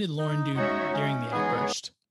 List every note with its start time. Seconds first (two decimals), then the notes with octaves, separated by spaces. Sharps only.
0.19 D#4
0.56 G#3 C#4 D#4 F#4 C#5 E5
0.93 C#4
1.31 E3 G#3 B3 D#4 G#4 C#5
1.57 B3